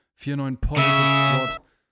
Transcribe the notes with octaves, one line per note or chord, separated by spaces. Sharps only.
C#3 E5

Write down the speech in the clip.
49 Positive Squad,